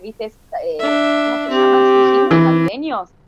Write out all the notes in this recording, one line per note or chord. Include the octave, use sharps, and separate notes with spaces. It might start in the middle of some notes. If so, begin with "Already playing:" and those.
D4 E5
C4 G4
E3